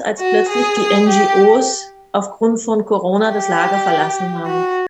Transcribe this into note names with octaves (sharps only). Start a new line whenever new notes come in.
F#4
G#4
G#4
G4
G4
F#4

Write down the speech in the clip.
als plötzlich die NGOs aufgrund von Corona das Lager verlassen haben.